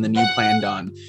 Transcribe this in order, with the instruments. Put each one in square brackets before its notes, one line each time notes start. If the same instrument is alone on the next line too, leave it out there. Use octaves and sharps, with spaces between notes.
[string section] F#5